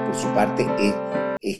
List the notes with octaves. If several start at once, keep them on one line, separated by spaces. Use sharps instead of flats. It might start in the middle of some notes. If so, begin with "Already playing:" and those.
Already playing: C3 A3 C4
C3 A3 C4
G3 C4 A4 D5
G3 C4 A4 D5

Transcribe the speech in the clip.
por su parte es es